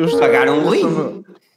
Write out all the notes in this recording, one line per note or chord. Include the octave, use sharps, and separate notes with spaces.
A#4
C#4
A#4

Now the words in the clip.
Eu, pagar um link.